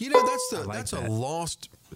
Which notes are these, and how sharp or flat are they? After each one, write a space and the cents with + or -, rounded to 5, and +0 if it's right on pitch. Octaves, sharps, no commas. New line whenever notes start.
B4 +35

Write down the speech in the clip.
You know, that's the like that's that. a lost